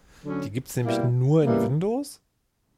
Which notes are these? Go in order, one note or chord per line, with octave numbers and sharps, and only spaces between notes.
D3 F#3 C#4
B2 G3 A#3 E4
E2 C#3 E3 G3 A#3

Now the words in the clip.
Die gibt es nämlich nur in Windows.